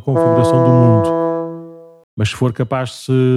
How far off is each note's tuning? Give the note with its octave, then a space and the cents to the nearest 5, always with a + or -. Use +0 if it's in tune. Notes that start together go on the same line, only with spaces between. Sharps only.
E3 +10